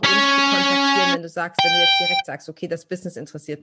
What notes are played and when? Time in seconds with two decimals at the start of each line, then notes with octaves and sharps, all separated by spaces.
0.04 C#4 C#5
1.59 G5